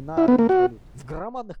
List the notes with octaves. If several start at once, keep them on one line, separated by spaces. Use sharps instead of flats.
E4
B3
A#3
F#4